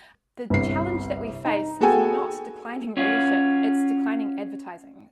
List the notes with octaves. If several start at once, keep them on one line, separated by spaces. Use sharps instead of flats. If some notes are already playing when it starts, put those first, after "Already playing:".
G1 C2 C7
D#4
B3 F#4 G#4 A4 G5 G#5
C#4 F4 F#4